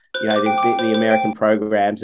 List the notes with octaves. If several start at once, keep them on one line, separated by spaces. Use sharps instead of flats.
C5 F#6
C5
D6
G5
D6
G5
C5
C5
G5